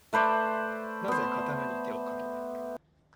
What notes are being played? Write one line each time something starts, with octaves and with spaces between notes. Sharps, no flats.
A3 B4 C5 D5
B3 C5